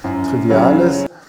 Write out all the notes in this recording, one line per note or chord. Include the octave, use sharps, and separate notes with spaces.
F#2
C#3 F#3